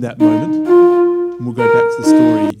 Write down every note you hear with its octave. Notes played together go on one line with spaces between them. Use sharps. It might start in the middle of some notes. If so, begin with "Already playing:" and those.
D#4
F4
A#4
D#4